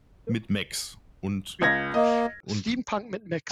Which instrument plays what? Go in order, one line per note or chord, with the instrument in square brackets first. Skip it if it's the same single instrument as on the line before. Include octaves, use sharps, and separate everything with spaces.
[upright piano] C#2 G#6 A#6
[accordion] A#3 [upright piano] D#5